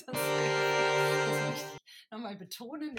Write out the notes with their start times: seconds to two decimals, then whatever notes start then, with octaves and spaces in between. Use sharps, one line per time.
0.14 D3 D4 G4 A#4 C5 D5